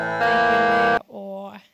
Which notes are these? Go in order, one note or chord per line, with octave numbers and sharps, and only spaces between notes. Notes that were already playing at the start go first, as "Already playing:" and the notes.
Already playing: A2 E3
A#3